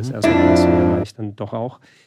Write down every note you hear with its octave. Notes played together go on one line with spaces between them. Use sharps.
F2 D4 E4